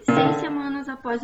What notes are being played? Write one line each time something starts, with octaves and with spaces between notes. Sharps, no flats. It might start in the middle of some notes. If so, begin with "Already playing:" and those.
A#2
D#3
D3